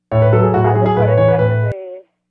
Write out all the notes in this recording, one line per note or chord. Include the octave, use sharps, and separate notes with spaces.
A2 C#5
B4
F#3 A4
G#4
A2 F#4
G#4
F#3 G#4
G#4
A2 B4
C#5
E3 C#5
B4
A2 B4